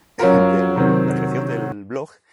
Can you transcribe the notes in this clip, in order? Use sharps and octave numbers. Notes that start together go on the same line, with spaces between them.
F#3 C#4 F4 A#4
C3 D#3 F#3 C4